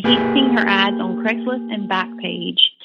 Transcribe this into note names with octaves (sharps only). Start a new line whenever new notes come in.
A#3 G4 G#4 B4